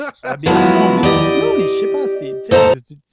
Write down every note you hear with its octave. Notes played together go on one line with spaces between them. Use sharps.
F3 F#3 G#3 B3 E4 F#4
G4 D5 D#5
A4 C5 D#5 F5 A5 A#5